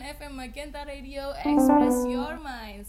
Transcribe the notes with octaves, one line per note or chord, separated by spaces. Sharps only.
D4
C4
D4
B3